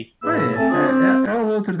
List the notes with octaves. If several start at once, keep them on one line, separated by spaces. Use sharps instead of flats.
E2 A2 A#3 E4 E6
A3 C4 G#5 A5
C4 D4 F4 G#4 D5
C4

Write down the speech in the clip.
Aí, é, é, é o outro.